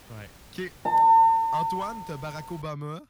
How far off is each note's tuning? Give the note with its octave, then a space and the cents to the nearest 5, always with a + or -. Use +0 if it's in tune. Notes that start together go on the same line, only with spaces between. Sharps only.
A5 +45